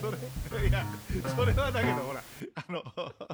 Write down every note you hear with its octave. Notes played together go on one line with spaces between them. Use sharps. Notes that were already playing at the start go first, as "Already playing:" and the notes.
Already playing: C3
D3
C3
G#2
B2
G#2
B2
C3
G2
F2
G2
B2